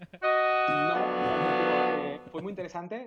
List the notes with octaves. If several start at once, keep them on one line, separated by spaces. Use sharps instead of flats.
F#4 D#5
D3 F3 F#3 B3 D5